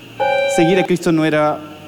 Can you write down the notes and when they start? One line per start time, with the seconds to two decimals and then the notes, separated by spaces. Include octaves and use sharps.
0.20 C5 C#5 G5 G#5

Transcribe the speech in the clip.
seguir a Cristo no era